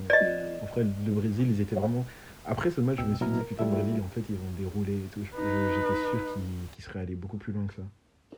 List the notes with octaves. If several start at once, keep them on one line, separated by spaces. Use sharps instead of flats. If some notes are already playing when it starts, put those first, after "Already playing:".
D5 D#5
C#2 B2 G5 E6
B2 F#3 B3 E4 A#5 F6
A#4
G3 A3 E4 F4 A4 E5
D#4 B4